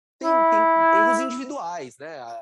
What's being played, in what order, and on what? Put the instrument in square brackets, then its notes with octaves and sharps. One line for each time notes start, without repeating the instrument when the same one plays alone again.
[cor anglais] E4